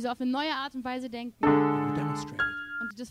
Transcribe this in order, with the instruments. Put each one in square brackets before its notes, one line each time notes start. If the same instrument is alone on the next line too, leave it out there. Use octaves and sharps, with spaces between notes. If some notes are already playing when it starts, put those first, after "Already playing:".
[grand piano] D3 G#3 A4 [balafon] D4
[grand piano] F6 G#6